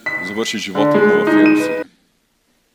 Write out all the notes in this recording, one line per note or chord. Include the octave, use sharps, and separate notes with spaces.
B6
D3
G#3
D#4
D#7
B4